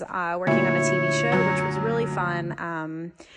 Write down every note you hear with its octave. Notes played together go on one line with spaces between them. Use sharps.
D2 A#2 E4 C#5
F#2 F#3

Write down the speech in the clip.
uh, working on a TV show, which was really fun. Um,